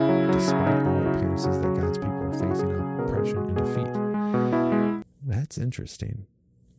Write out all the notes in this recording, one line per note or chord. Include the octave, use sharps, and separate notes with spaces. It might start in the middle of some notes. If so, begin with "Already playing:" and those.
Already playing: C#3 E4
F#3
F#3
C#3
C#3 D#4
F#3
F#3 E4
C#3
C#3 F#4
F#3
F#3 G#4
C#3
C#3 G#4
D#4
F#3 E4
F#4
F#3 G#4
C#3
B2 A#4
G#3 G#4
G#3 F#4
B2 G#4
B2
G#3
G#3
B2
B2 E4
G#3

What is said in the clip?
despite all appearances that God's people are facing oppression and defeat. That's interesting.